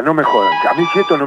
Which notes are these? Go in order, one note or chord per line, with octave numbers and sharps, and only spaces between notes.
B5
G#5
D6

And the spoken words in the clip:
no me jodan. A mí si esto no